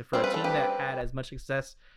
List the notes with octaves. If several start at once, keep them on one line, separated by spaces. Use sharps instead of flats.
G3 C4 C5
B4
A4
G4 B4